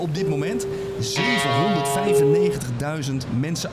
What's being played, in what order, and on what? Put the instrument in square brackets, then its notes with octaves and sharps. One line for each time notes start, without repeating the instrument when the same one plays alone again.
[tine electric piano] G4
[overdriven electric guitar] C#3
[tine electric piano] G#4